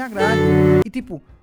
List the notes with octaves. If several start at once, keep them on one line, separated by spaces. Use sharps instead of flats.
F#2 D3 F#3 A4